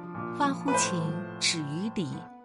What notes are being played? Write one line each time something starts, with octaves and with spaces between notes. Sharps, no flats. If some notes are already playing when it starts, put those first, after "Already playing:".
Already playing: F3
A#2
F3
B4
A2 C5
F3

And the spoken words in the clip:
发乎情，止于礼。